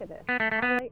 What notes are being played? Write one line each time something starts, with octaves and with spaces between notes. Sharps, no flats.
B3
A3
A3
B3